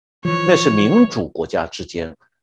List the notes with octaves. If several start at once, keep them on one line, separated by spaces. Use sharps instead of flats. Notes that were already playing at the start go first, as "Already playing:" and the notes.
E3 F3 C#5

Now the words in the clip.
那是民主国家之间